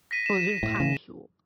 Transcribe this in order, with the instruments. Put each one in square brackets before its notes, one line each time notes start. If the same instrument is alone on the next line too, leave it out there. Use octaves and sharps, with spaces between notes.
[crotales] A#6 B6 D#7
E7
[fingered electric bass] A2
C#3